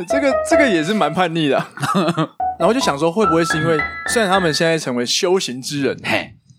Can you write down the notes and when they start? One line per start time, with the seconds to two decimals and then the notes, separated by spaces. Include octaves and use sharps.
0.10 E5
0.31 D#5
0.52 E5
2.40 F#5
2.60 E5
2.81 B5
3.24 E6
3.50 G#6
3.79 B6
4.06 A6
4.34 G#6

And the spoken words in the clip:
这个这个也是蛮叛逆的，然后就想说，会不会是因为虽然他们现在成为修行之人，嘿，